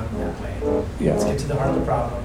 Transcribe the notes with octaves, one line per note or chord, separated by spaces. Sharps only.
F3 G#3 C4 G#4
B2 G#3 B3 D4 A4
D2 C3 F3 G#3
E3 G#3 C4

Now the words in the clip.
I'm that way. Yeah. Let's get to the heart of the problem,